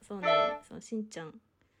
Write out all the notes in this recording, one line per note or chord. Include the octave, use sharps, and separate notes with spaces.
D4 A4 E5